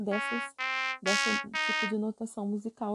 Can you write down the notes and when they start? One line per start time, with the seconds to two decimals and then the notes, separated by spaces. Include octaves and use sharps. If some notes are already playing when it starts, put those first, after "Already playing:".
0.12 C#4
0.59 C4
1.06 C#4
1.54 D#4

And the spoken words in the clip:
dessas dessa tipo de notação musical